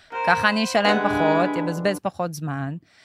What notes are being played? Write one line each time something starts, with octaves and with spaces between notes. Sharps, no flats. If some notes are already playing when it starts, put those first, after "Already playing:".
A#4 C5 F#5
B5
D3 E3 G3 G#3 B3 F#5
D4